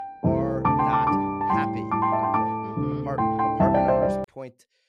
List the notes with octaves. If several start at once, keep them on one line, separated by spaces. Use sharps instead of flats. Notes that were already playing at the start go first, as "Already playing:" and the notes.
Already playing: G5
C2 C3 E3 A3
D2 C3 A3 A5 D6
G5 C6
A5 D6
G2 G3 A5 D6
A5
A2 G3 G5 C6
A2 G3 A5 D6
G5 C6
E5 A5
G5 C6
A2 A3 A5 D6
D2 C3 A3
A2 A3 G5 C6
G5 C6
C2 C3 E3 G3 E5 A5
D5 G5
C5 E5
G3 D5